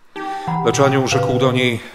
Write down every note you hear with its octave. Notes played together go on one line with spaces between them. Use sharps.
D#4 G4
E3 F#5 A#5 B5
A#2 G4
A#2 C#3 B4 F5